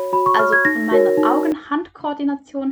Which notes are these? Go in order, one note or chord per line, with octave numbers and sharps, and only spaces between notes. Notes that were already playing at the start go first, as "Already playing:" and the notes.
Already playing: F#4 C#5 B5
F#4 B5
C#6
C#5 F6
G#6
D#4 A#6
F#4 A#4 C#5
D#4